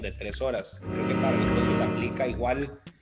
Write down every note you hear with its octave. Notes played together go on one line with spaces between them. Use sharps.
F#2 A2 C3 D#3 F#3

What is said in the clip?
de tres horas. Creo que para el CrossFit aplica igual.